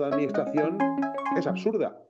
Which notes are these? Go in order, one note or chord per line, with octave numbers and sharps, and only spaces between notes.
C#4 C#5 E5
G#3
D#5 F#5
C#4
E5 G#5
E3
C#4 G#5 C6
C#4 E5 G#5
C#4 C#6
G#5 C6
C#4
F#3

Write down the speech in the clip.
de Administración es absurda,